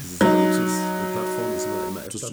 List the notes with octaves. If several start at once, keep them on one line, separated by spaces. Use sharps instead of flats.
F#3 D#4